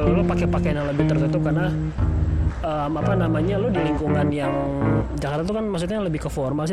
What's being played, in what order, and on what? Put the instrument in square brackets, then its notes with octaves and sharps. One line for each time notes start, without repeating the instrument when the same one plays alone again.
[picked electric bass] F#1 F3
D#3
G1 D#2
[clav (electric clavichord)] A#1 D#5 F#5
D3 D4 F#5
F#2 D3
D#4 F4 C#5
A2 D#3